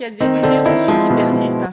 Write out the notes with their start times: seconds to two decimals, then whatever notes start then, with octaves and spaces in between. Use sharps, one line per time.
0.20 D#3 C4
0.43 D3 C4
0.66 D#3 E4
0.88 F3 G#3
1.10 B2
1.33 B2